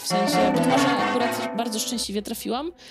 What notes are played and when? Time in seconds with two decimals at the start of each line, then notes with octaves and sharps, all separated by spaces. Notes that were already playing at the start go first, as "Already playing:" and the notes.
0.10 F3
0.27 D4
0.32 F3
0.41 C4
0.54 E3 B3
0.70 B2
0.76 C3
0.98 G2
1.20 A2